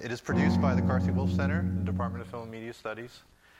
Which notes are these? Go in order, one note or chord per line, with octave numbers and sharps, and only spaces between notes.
F#2 A#2 F3